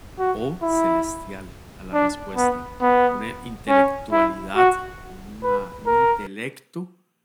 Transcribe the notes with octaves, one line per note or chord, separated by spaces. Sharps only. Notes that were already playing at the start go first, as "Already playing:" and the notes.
F#4
E4
D4
B3
B3
C#4
E4
F#4
B4
A#4